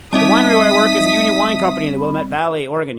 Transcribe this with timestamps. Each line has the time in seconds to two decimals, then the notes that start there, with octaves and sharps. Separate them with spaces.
0.13 G3 C4 D#4 D#5 E5 A5 D#6 B6
1.98 B5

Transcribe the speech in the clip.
The winery where I work is a Union Wine Company in the Willamette Valley, Oregon.